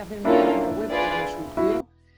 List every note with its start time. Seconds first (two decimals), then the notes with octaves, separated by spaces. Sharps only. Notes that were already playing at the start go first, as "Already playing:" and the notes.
0.25 A#3 C#4 D4 E4 F4 A4
0.91 F4 G#4 B4 D5
1.57 E4 F#4